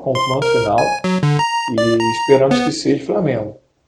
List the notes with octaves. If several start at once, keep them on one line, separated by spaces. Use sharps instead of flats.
C6
A#4
G#5
F#3
D3
A#5
D5
A#5
B3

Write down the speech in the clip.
o confronto final, e esperamos que seja Flamengo.